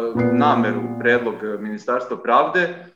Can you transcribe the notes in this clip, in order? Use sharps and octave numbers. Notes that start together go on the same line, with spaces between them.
A#2 B3 C7